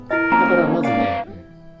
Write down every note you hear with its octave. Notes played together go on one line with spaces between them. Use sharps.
E4 A#4 D#5
F2 A#3 C#4 A#5
B3 D5 F5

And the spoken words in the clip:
だからまずね、うん、